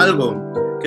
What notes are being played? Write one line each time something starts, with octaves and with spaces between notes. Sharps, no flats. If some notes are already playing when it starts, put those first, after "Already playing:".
Already playing: D3 G3 B3 E4 B4
A#4